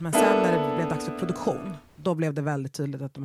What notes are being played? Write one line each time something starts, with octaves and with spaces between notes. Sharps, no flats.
A#3 B3 D4 E4 A4